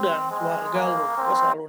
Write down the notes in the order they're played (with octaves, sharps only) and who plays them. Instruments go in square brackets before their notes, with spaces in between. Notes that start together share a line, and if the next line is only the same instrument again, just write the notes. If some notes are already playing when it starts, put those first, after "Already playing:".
Already playing: [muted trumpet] C4
G#3
A#3
C4